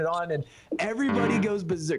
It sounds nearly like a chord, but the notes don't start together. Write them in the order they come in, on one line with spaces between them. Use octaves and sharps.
G2 G3 D3 D#3